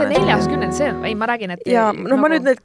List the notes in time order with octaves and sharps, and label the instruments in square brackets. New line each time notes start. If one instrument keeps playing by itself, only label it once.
[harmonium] E2 F#4 [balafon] D#3 G#3 [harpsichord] C4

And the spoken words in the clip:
ei, see neljast kümneni, see, ei, ma räägin, et ja noh nagu..., ma nüüd need